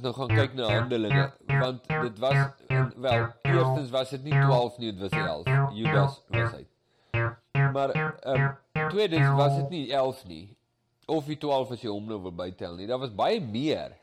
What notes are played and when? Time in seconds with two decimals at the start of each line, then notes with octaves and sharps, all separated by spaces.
0.29 A2
0.69 A#2
1.10 C#3
1.49 C#3
1.90 D#3
2.31 C#3
2.70 C3
3.11 A#2
3.45 C#3
3.51 C3
4.31 C#3
5.12 D#3
5.47 C3
5.53 C#3
5.85 D#3
5.94 C#3
6.33 A#2
7.14 A#2
7.55 C#3
7.95 D#3
8.35 C#3
8.76 D#3
9.16 C#3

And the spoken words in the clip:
nou gaan kyk na Handelinge want dit was in wel eerstens was dit nie 12 nie dit was 11 Judas was hy maar ehm um, tweedens was dit nie 11 nie of die 12 as jy hom nou wil bytel nie. Daar was baie meer